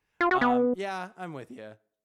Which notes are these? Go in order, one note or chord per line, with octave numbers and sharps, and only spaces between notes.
F4
F#4
B3